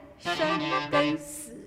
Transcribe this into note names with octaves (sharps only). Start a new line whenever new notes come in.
F3 F4
D3
F3 G4
D3
G4 C5
D3 G4 C5